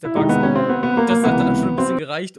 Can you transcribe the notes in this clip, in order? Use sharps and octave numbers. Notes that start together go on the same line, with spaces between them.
E4
F2 C3 D#3 G#3 D#4
B3
C#4
C4
B3
B3
A#3
A#3
C#2 C3 E3 B3
C4